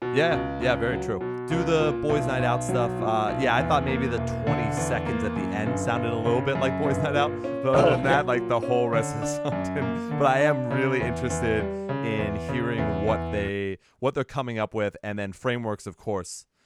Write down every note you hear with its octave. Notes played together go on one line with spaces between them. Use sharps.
B2
C#2
C#2
F#3
B2
C#2
A#2
B1
B1
F#3
A#2
B1
E2
A#3
E1
D3
E2
A#3
F#2
G1
G1
C#3
F#2
G1
A#2
C#4
B1
F#3
A#2
C#4
D3
D4
F#2
A#3
D3
D4
C#3
E2
E2
G3
C#3
E2
C#3
E2
E2